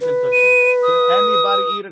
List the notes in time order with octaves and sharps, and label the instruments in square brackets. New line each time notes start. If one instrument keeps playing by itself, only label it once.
[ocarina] B4
[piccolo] D#7
D#6